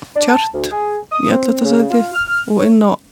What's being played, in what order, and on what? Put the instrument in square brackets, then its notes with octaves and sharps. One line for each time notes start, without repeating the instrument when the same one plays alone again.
[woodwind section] D4
A5
D2
G#4
D#6
C4
C#3
F4
F6
C#5